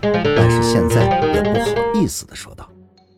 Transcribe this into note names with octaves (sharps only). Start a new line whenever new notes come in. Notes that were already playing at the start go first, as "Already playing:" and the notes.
G#3
F3
D3
A#2
A#2
G3
F3
D#3
G#3
G#3
A#3
G#3
A#3